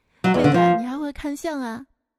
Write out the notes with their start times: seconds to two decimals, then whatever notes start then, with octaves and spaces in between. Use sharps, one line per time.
0.24 F#3
0.34 E2
0.44 D3
0.54 F3